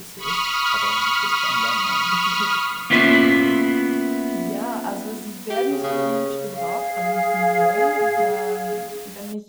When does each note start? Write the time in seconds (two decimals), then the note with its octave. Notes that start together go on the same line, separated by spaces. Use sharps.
0.17 B5 C#6 D#6 F6
2.90 A#3 B3 C#4 E4 F4 E5
5.50 G4
5.70 C#3
5.84 C#3
6.56 G#4 F5